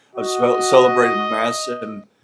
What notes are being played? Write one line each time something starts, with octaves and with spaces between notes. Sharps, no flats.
F#4 D#5